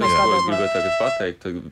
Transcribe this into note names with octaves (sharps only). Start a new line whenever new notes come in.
C6
E5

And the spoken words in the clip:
Tas, ko es gribēju tagad pateikt,